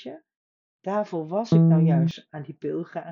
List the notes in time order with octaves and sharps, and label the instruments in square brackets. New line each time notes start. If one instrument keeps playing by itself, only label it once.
[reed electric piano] E3